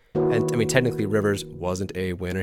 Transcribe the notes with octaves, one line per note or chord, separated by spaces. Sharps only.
D#3 A#3 E4 F#4 B4 C#5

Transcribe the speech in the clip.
And I mean, technically, Rivers wasn't a winner.